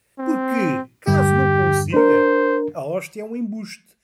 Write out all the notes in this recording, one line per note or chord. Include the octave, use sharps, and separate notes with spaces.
C4
E2 G2 D3 G4
D4 A#4 C5